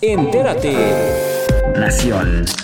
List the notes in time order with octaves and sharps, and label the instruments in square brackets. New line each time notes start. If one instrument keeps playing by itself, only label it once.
[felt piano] A#2 C#6 [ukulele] B4 G5
[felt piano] G1 D#5 [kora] G2 G#4 [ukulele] F#4 A4 [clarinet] C5
[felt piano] G#1 D#2 G5